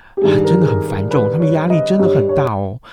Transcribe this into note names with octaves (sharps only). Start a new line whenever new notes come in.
G4
G2 D#3 G3 G#4
A#4
G#4
A#4
A#4
B4
C#5
D#5
G2 G3 C#5
C#5